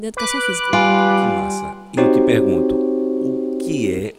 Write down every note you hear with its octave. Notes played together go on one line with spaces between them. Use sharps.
B4 D6 F#6
G3 F4 G#5 C6 D7
C4 D#4 F#4 G4 C5 C#5